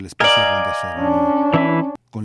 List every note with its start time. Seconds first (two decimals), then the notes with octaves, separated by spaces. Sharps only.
0.20 A#4 D5 D#5 F5 G#5
0.96 C#4 D4
1.54 E3 E4 B4